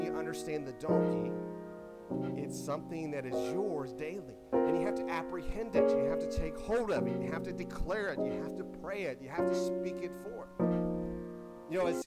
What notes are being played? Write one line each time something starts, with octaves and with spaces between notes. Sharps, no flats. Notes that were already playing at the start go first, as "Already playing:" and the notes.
Already playing: D#3 A#3 D#4 F#4
F3 G#3 D#4 A#4
C3 D#3 F#3
C4 F#4 A#4 D#5
C4 F4 A#4
A#3 C#4 G#4 C#5
C3 F#3 A#3
F#3 C4 D#4 G#4 D#5
F#3 C#4 F4
F3 A#3 D#4
C4 F4 G#4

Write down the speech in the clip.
you understand the donkey, it's something that is yours daily. And you have to apprehend it. You have to take hold of it. You have to declare it. You have to pray it. You have to speak it forth. You know, as,